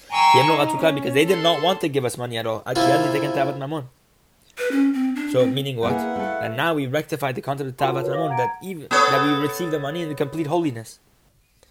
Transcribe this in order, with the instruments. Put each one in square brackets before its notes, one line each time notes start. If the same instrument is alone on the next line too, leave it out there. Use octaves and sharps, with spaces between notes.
[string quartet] G5 G#5 A#5 C6 C#6 E6
D#4
C#4
A4 C6
[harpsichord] C3 A#3 E4 F4
[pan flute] B4
C#4
C4
D4
C4
[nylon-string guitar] A#3 B3 G#4 [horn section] E4 F5 F#5
[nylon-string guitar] A3 A4
[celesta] F4 F#4 A#4 F#5 A5 C6
F#4 A#4 B4 C#5
F5 D6 A#6
F#5 A#5 G#6 D7
[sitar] B3 A4 C#5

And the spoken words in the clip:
Because they did not want to give us money at all. So meaning what? That now we rectify the concept of Tavat Mamon, that even that we receive the money in the complete holiness.